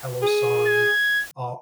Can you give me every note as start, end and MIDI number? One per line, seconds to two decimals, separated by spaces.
0.22 0.90 68
0.67 1.23 92